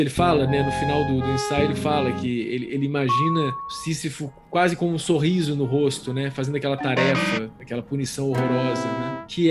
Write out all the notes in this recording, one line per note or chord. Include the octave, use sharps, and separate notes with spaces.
F1 C3
G#5
G#4
F#2 C3 G#3
G#4
C#6
D4 F#5
F3 B4 D5 D#5 A#5
G3 D#4 E4 D5
C3 B3 E4